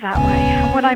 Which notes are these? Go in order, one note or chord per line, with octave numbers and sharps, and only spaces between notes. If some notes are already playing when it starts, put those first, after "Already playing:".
D#1 C#2 B3 C#4 G#5